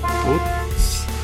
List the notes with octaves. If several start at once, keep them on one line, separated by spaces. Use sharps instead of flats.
F4
F4
F4